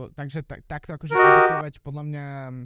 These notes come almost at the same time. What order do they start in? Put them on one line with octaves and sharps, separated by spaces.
A#4 F#4 D#5 G4